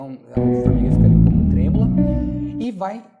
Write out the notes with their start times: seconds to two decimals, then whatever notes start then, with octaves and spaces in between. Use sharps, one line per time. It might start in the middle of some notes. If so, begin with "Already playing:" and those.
0.37 B2
0.66 G#1
0.92 A1
1.30 D#1
1.75 B1
1.98 D4